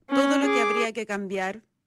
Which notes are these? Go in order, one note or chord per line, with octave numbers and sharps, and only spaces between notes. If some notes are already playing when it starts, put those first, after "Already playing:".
C#4
G#4 D6